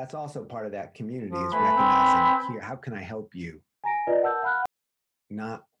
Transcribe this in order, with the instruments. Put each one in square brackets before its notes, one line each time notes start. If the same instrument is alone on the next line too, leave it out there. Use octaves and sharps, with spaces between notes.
[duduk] F3
[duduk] A3 [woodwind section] B4 G#5 B5
[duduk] C4
[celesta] G#5 A#5 A#6 D7
F4 B4 D5 D#5
A#4 F#5 A5 E6 G6
F5 F#5 B5 F6 F#6